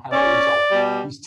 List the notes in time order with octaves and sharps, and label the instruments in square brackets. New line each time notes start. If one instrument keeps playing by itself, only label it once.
[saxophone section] C#4 [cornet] D5
[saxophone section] B2 G3